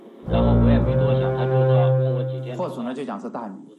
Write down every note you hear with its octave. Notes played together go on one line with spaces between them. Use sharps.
A#1
C3